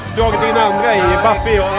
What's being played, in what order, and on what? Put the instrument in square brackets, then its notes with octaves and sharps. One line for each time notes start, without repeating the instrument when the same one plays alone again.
[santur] C#4 D4 A#4 F#5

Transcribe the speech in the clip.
dragit in andra i Buffy och